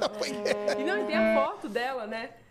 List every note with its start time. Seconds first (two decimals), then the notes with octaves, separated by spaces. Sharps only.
0.23 G#3
1.12 A3 E4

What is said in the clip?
E não, e tem a foto dela, né?